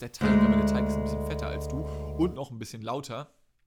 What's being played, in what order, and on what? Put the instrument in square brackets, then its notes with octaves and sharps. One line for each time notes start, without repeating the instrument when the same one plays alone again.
[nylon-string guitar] D2 G#3 A3